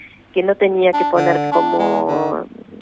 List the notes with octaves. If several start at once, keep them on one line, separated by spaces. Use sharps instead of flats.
D4
D3
D4
G#3
D3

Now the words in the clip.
que no tenía que poner como,